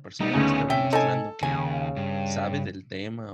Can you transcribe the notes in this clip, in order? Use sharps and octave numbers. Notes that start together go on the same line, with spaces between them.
G3 A3 B3 D#4
D2 C#3 C#4 D#4
C3 E5 G5
D#4 A4 G#5
D#2 C#3 G#5
G2